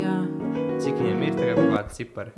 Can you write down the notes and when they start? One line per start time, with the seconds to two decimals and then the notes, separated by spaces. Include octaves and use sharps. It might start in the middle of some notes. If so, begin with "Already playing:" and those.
Already playing: D#3 F#3 A#3 C#4 D#4
0.40 D#3 A#3 C#4 D#4
0.55 B4
0.69 F#4
0.84 G#4
0.98 A#2 F#3 A#3 F#4
1.11 F#4
1.18 E4
1.37 B4
1.57 E3 A#3 C#4 C#5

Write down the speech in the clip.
jā. Cik viņiem ir tagad kaut kādi cipari?